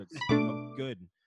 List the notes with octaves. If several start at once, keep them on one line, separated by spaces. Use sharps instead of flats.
B5
B2 A3 D4 D6